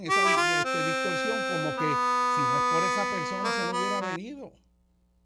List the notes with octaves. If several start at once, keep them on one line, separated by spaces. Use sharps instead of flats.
G4
E4
F4
C4
B3
A#3
B3
F#3